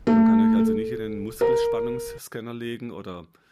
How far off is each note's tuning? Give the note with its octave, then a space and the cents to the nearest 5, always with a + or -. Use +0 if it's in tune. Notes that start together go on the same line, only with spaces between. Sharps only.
A3 +35
A4 -5
A#4 +5